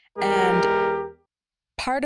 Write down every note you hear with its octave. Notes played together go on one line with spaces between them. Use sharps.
E2 G#3 G4 A#4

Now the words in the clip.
And part